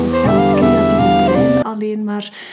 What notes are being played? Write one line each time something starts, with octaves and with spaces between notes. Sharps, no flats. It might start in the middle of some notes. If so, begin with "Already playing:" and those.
Already playing: E2
C5
D3 G3 E5
F5
D5
E2 E5
D3 G3 F5
C5
C3 D5